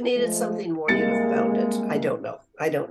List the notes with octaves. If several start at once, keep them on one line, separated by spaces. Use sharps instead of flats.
F3 G#3 A3
C2 G#3 A#3 A6 C#7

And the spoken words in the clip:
needed something more, you'd have found it. I don't know. I don't